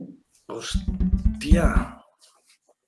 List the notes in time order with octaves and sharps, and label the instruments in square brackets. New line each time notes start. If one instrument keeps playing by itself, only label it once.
[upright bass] G3
F#3
F#3
G3
A3
G3
A3
B3